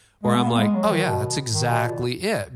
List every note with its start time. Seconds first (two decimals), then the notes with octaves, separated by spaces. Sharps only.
0.23 G#3
0.35 B3
0.47 A#3
0.58 G#3
0.75 F#3
0.90 D#3
1.06 B2
1.52 D#3
1.69 B2
1.85 A#2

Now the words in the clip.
where I'm like, oh, yeah, that's exactly it.